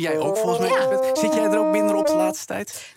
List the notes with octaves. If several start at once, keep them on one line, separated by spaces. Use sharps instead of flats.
D#3
G3
A3
A#3
A#3
C4
D#4
D4
D#4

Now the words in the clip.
Jij ook volgens mij. Ja. Zit jij er ook minder op de laatste tijd?